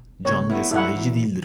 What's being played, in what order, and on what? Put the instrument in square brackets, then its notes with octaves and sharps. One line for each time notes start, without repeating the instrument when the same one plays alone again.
[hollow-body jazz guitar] A#2 C#3 [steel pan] C#5
[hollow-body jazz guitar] A3 B3 E4
[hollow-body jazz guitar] G3 A3 [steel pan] E4 F#5
[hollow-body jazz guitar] F#2 E3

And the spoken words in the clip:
canlı ve sahici değildir.